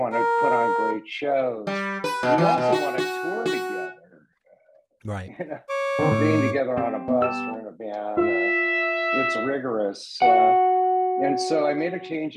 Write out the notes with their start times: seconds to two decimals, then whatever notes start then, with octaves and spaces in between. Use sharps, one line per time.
0.12 A#4
1.67 G3
2.04 B4
2.23 B2
2.38 E3
2.58 B2
2.72 F#4
2.98 F#4
3.46 F#4
5.69 C#5 D6
5.99 D3 D#3 C4
6.11 A2
6.78 C4 G4
7.08 B3
7.22 G4 A5 E6
8.17 F4 E5
10.22 F#4 F#5